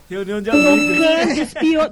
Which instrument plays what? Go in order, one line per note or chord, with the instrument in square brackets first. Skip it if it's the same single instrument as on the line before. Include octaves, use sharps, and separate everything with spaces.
[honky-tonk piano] D4 [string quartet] E6